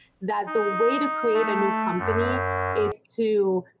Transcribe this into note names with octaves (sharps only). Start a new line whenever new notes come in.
D#4
A3
F#2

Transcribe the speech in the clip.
that the way to create a new company is to,